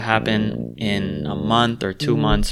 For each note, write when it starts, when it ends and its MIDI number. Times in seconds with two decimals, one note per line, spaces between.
0.13 0.70 34
0.77 1.80 38
2.01 2.34 50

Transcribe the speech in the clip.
happen in a month or two months,